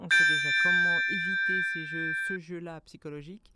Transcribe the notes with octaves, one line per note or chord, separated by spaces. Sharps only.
G6 A6 D7